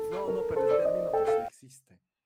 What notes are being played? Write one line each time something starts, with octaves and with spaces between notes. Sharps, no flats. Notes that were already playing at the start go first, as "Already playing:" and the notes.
Already playing: A4
A#4
A4 C5
D5
D#5
A4 G5
A4 F5